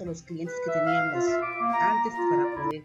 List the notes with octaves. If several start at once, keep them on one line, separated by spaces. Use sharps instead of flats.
B4
E5
F5
F4
E5
D6
A#3
A#5
F4
D5
E4